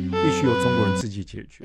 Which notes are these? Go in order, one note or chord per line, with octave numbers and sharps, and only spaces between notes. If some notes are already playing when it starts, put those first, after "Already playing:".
Already playing: F#2 F#3 C4
A4
B4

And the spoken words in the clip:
必须由中国人自己解决。